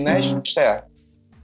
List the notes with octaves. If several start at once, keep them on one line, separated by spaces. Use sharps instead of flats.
C3 G3 C#4